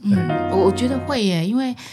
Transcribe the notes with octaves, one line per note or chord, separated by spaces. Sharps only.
F#4
F#2 D#3 F#3 B3 D#4 F4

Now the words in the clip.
嗯，我我觉得会耶，因为